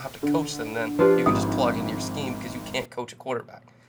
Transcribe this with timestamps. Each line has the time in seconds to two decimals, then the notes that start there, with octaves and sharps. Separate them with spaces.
0.23 D3
0.99 F3 D4 F4 G4 B4
1.26 G#1 D#6